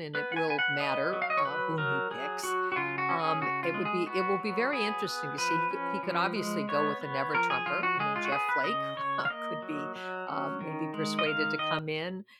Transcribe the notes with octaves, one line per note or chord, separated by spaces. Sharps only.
B3 B4
F#5
G#5
B3 G#5
F#5
B3 D#5
F#3
F5
D#5
C#5
F#3 B4
F#3 A#4
F#3 G#4
F#3 F#4
F#4
C#3 F4
F#4
C#4
G#4
C#3 F#4
F4
G#3
G#4
B3 F#4
F#3
B3 G#4
B3
F3 B4
C#4
F3
G#3
B3 C#5
B3
F3 A#4
G#4
F3 F4
F#4
G#3 G#4
F4
F#4
B3 G#4
B4
C#3 D#5
C#3 C#5
F5
A#3 D#5
F#3
F#3
C#4
D#3
G#3
D#5
D#3 F5
D#3 D#5